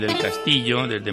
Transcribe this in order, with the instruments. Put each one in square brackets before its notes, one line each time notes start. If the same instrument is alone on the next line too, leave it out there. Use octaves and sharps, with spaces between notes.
[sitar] E4
F4
A4